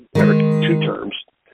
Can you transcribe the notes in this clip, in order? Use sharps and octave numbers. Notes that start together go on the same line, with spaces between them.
D#3 G#3 D#4